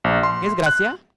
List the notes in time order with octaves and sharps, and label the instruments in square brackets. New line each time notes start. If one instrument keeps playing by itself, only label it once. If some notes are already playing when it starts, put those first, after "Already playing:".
[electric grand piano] A#1
C6
F#6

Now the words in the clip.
¿qué es gracia?